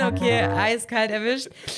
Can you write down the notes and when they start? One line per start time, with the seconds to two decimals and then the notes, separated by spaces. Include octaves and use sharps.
0.01 F#3
0.10 F#2
0.20 F#3
0.29 A2
0.38 G2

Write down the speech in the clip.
Okay, eiskalt erwischt.